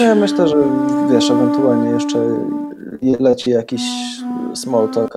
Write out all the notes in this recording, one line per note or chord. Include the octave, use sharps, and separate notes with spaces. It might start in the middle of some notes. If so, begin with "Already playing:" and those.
E4
D4
B3
C4
B3
C4